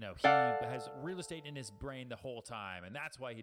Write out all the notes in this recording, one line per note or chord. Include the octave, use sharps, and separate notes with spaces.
A4 D5 F5 F#5